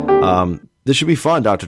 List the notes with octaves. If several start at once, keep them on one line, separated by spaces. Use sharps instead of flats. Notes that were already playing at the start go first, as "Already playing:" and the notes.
Already playing: D#2 D3 C4
G4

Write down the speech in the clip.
Um, this should be fun, Dr.